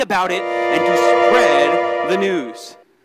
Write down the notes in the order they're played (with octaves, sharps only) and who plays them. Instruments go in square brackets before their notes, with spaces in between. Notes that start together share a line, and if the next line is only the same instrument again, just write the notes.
[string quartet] F4 A#4 B4 D5 D#5 F5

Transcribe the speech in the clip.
about it and to spread the news